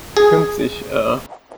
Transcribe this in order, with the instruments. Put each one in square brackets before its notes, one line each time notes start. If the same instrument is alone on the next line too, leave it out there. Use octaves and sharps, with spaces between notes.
[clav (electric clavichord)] G#4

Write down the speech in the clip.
kümmert sich äh,